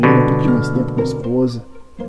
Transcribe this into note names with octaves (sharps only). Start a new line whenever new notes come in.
B2 D3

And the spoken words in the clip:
ele, é um pouco de mais tempo com a esposa,